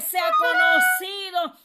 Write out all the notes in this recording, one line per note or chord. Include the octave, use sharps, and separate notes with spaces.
E5
D#6
B4
F#5